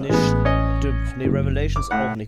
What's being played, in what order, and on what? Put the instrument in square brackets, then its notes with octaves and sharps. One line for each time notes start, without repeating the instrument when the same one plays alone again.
[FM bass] A1 [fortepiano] G#3 B3
[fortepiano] C#4 C#5 D#5
[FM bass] F#1
[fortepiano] D6
A2 F#5